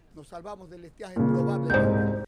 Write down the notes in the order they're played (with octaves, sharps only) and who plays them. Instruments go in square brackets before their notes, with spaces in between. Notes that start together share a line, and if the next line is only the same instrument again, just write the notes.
[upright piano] A#2 C#3
[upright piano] C2 G#2 [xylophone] C5 G6